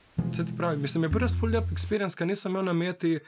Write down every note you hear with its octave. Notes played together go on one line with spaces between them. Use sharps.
B2 E3 F3 G#3
F2